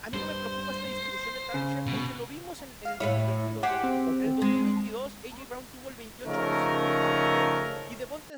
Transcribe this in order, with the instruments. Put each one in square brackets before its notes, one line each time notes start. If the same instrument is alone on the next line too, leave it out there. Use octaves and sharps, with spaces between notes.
[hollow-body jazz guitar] G2 [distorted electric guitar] C5
[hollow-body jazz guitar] C#3
[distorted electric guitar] B2
[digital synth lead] F5
[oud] A2 B4 C#5 [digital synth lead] E4
[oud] G4 G#4 C5 [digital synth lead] F#5
[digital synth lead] C4
[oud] G#3
[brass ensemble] C#3 F3 A3 C#4 D#4 A#4